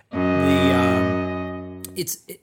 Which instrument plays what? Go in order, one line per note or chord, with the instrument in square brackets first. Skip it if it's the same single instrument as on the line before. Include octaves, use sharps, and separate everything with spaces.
[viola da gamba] F#2 D#5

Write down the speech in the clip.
the um, it's